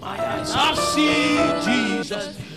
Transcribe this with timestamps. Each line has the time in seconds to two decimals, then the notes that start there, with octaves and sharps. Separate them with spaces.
0.18 A#2 E5 E6
0.33 D#4
0.48 F3
0.64 F3
0.77 F3 D5 D6
0.93 D#4
1.08 F3 D#5 D#6
1.23 A#2
1.37 E3 E5 E6
1.52 D4
1.66 D4 F#5 F#6
1.82 A#3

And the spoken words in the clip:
My eyes have seen Jesus